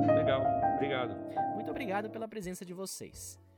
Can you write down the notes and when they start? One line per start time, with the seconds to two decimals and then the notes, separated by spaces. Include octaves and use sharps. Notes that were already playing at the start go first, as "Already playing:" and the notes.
Already playing: A1 G2 D3 F5
0.08 D#5
0.26 E5
0.45 F5
0.62 G5
1.37 G5